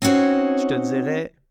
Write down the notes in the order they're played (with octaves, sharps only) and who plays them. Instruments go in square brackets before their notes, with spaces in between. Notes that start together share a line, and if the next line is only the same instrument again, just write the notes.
[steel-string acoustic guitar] C4 C#4 D#4 F#4 C5 C#5